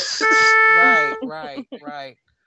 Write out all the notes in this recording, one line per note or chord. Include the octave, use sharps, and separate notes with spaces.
A4